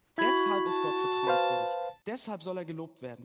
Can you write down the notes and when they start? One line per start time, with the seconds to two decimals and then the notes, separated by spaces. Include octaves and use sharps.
0.18 E4 F#4 B5 G#6
0.67 A5
1.27 B4 C5 F5